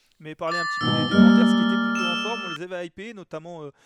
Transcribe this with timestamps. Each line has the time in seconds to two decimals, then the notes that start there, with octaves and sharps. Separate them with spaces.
0.48 D6 A6
0.81 G#2 B2 D#3 E6
1.11 G3 G#3 A#3 F6
1.95 E6 E7